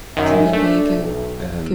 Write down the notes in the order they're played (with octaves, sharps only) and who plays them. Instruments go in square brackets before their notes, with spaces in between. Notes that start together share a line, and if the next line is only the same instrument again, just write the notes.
[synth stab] F#2 D#3 [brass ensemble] E5 G#5
[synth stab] A3 [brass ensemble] D4
[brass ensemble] B1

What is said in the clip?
Tinha Não. ideia que, Um, que